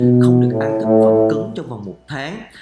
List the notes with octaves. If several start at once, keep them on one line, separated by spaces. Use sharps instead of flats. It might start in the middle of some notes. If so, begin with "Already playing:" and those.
Already playing: B2
A2
A2